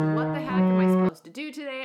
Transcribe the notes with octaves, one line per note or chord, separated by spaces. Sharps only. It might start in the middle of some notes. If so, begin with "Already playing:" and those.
Already playing: D#3
F#3